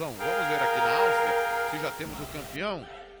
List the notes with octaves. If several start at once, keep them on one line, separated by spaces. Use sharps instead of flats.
G#4 A#4 F5 G5